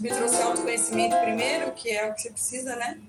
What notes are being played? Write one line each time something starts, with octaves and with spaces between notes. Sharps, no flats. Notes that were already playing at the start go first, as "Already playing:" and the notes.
B3 C#4 G4 C5
D3 E3 F3 G#3 F#4 A4
A#4
A#2 D#3 G#3 F4 C5 F5
C4 E4 C5 F5 G#5
D#3 C4 E4 F#4 A4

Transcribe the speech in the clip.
Me trouxe autoconhecimento primeiro, que é o que você precisa, né?